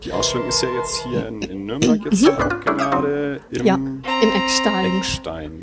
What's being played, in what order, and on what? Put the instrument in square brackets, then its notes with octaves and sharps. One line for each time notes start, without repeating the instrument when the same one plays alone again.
[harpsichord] C3 E3 G#3 [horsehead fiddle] A#4 A5 [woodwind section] C6
[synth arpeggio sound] C#5 G5 E6
C2 G#2 B3 C#4 D4 F#6
F4
G3 A3 C#4 D4 E4
E5 F5 D6 D#6 G6 C#7
F#3 C4 D#4
[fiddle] C4 A#5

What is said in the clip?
Die Ausstellung ist ja jetzt hier in, in Nürnberg jetzt dann auch gerade im Mhm. Ja, im Eckstein. Eckstein.